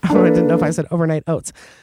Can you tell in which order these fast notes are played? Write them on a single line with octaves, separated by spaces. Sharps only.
D4 A#3 B4 A4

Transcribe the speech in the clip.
I didn't know if I said overnight oats.